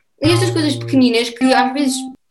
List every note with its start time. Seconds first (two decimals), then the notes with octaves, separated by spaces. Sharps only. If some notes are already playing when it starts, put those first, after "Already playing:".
0.24 A#2
1.41 C4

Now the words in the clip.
E estas coisas pequeninas que às vezes,